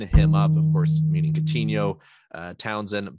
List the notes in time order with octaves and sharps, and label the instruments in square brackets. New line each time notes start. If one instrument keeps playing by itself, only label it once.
[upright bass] F#2 D#3